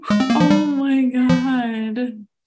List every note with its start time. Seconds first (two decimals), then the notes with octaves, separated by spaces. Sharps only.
0.10 G#3
0.20 C4
0.30 A#3
0.40 F3
0.50 G3
1.29 F3